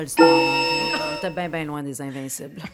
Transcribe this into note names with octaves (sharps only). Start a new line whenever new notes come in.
E4 B4 G#5 A#5 E7